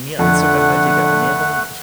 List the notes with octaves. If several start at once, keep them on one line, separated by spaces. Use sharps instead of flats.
F2 D3 A3 B4 F#5